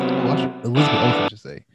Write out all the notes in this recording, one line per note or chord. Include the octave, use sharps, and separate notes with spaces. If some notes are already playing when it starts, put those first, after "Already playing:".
Already playing: C3 F#3 B3
E3 G3 B3 D4 A4